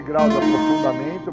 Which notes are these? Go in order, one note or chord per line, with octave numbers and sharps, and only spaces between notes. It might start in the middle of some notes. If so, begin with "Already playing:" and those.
A3
F4
D#4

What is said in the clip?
grau de aprofundamento